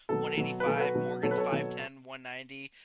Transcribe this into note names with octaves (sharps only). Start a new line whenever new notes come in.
B2 F#3 A4
B2 F#3
B4
B2 F#3 A4
A4
F#4 B4
B2 F#3
B2 F#3 A4 C#5
B4
A4 C#5
B2 F#3